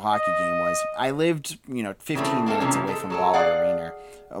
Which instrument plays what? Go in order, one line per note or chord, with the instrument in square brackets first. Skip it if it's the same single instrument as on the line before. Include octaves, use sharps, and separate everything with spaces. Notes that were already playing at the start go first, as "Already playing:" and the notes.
[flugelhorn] D#5
[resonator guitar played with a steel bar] C#3 E3 G3 A3 C4
A3 A#3 C4 A4
C3 E3 F3 G#3 A#3 C#4
F3 G#3 A4
F#3 A4 A#4
G#4 D5 F5 F#5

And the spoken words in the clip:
hockey game was I lived, you know, 15 minutes away from Lawler Arena uh,